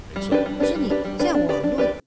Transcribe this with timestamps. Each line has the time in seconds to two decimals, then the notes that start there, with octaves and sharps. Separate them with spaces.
0.16 G3
0.31 D4 G4 B4
0.46 G3
0.60 D4 G4 B4
0.75 G3
0.90 D4 G4 B4
1.05 G3
1.20 D4 G4 B4
1.34 D4
1.49 G4 B4 D5
1.64 D4
1.78 G4 B4 D5